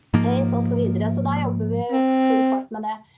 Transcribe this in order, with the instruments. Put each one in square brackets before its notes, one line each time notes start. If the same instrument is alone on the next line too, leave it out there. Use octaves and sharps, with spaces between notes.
[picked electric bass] G#2 F3 A#3
[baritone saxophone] C4